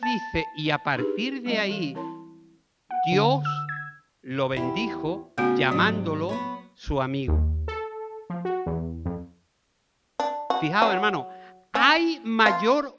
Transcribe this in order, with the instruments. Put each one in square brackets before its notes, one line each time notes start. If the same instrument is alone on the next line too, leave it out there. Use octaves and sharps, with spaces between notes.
[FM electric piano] A5
[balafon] D4 D#4 F4 G4 G#4 B4
G3 G#3 C4 F4 D#5
E3 A4 F5
C4 E4 A#4 C#5 A5 C6
[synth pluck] F#5
D3
E6
G#6
[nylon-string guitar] E2 E4 G4
[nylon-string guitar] C#3 [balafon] A3 B3 F#4
[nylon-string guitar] G#2 C3 D4 [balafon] F#3
[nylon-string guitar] B3 B4 C#5
[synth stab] D#2
A4
F3
F#4
E2
F2
[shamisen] D4
F#4
F#3
C#4
F4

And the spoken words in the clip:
dice, y a partir de ahí, Dios lo bendijo llamándolo su amigo. Fijaos, hermano, ¿Hay mayor